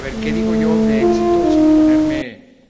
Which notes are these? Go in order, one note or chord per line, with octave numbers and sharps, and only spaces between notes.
A3
F4
D#4